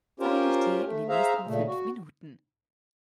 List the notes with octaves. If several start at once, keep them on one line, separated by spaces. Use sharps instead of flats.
C#4 F4 G4 A#4 C5
A3
G#4 C5 E5 F5 A#5
A#2 C#3 A3
F#4